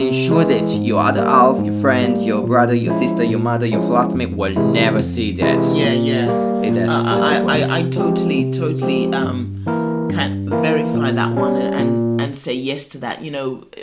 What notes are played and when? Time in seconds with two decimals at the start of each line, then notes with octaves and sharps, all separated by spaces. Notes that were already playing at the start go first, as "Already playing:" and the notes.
Already playing: C3
0.31 E3 G#3
0.74 G#2
1.16 G3 A#3
1.58 G#2
2.01 G3 A#3
2.44 A#2
2.87 F3 G#3 C#4 E4
3.29 A#2
3.71 F3 G#3 C#4 E4
4.14 F2
4.56 C3 E3 G#3 E4
4.99 F2
5.41 C3 E3 G#3 E4
5.84 A#2
6.26 G3 A#3
6.69 A#2
7.11 G3 A#3
7.54 C3
7.96 F3 G#3 C4 G4
8.39 C3
8.82 F3 G#3 C4 G4
9.24 G2
9.66 E3 A#3 E4 A#4
10.09 G2
10.51 E3 A#3 E4 A#4
10.94 A#2
11.37 G3 C#4
11.79 A#2